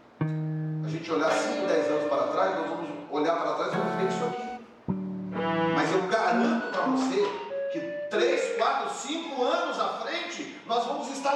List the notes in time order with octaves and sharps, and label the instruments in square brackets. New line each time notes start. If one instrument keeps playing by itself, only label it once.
[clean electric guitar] D#3
[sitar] G#2 D4
[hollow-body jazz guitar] C#2 F3 C#5 [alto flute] A3 [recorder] F#5
[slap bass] D1 F#3 D4
[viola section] E3
[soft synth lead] A#3
F#6
C4
B5
A#5
C#5
D5
F4
A#4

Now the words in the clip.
A gente olhar 5, 10 anos para trás, nós vamos olhar para trás e vamos ver isso aqui. Mas eu garanto para você que 3, 4, 5 anos à frente, nós vamos estar